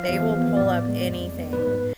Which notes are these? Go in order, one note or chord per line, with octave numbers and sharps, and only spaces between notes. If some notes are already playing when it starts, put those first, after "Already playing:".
Already playing: F3 F5
E2
E2
B3
A2 D5
B3
G#3
F2
F2
B3
G#2 B4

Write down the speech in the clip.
They will pull up anything